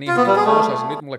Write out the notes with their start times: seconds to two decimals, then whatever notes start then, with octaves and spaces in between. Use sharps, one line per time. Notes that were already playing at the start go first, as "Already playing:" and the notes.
0.08 F4
0.17 B3
0.26 G3
0.36 G#4
0.45 A3